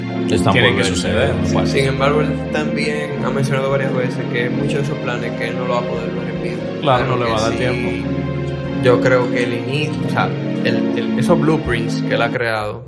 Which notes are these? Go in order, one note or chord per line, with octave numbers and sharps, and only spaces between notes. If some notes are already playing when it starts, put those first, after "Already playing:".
Already playing: A#2 F#3 A3 C4 F4 F5
F#2 F3 C4 F4
D#2 D#3 A3 C4 F4 D#5
C#5
D#2 D#3 A3 C4 C5
A2 F3 A#3
C3 D#3 F#3 A3 A#4
C#3 F3 A3 C4 D#4
F#2 D#3 A3 D#4 C5
C5
F#2 D#3 F#3 C4 D#4 C5
F2 D#3 F#3 A#3
A2 F#3 C4 C#5
D#2 C#3 F3 A#3 C#4
D#2 C#3 F#3 C4 F4 C5
C#3 F3 A#3 C#4
A#2 F3 C4 A#4
C#3 F#3 A3 D#4
A2 A3 C#4 F4
D#3 A3 C4 A#4
D#3 A3 C#4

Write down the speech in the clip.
Están tienen por que suceder. de una parte. Sin embargo, él también ha mencionado varias veces que muchos de esos planes que él no lo va a poder ver en vida. Claro, no le va a dar sí, tiempo. Yo creo que el inicio, o sea, el, el- esos blueprints que él ha creado